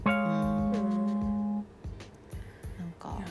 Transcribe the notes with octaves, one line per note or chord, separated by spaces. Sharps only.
G#3 C#5 F5